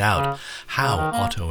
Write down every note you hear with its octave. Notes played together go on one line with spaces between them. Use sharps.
C#3
C#3
D#3
A#3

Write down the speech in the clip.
out how Otto